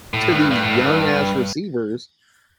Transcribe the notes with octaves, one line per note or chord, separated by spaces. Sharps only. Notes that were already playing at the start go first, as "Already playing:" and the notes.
A2
G2
G2
A2
G2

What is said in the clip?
to these young ass receivers